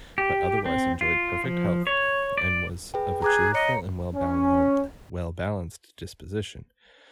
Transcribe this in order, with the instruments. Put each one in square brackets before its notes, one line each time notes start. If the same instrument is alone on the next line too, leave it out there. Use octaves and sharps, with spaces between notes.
[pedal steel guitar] G4
C4
F4
F3
C#5
D5
[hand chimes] G#4 B4 G5
[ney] G#4 [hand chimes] A#5 D6 F#6
[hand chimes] C#5 A#5 C#7 [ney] D#5
[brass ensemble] C#4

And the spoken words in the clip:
but otherwise enjoyed perfect health and was of a cheerful and well balanced, well balanced disposition.